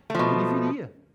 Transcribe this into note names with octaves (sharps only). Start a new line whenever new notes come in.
B2 F3 A3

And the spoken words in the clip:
ele viria.